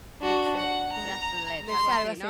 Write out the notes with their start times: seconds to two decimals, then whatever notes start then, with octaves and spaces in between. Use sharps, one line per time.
0.21 D4 F#4
0.57 F#5
0.92 A#5
1.69 C6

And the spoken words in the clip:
Bracelet. ¿no? bracelets, algo, así, algo ¿no?